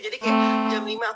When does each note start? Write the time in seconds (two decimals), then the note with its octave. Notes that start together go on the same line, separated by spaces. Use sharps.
0.24 A3 C4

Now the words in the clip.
Jadi kayak jam 5